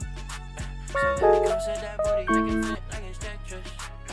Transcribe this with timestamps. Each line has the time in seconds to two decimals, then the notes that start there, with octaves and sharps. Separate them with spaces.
0.95 C#5 C#6 F6 A6 A#6
1.21 F#4 G#4 A4 D#5 G#5
1.50 E5
1.99 D#5
2.27 A3 E4 C#6 G6